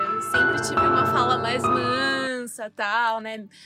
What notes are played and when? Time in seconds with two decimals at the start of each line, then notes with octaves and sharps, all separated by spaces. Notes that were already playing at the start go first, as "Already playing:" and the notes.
Already playing: E6
0.34 F#6
0.77 E6
1.64 D#6